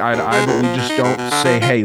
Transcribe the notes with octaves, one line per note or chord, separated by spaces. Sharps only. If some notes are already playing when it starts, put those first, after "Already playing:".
D#2
G#3
C#2
F3
B2
D#4
G#2
B2
D3
F3
F4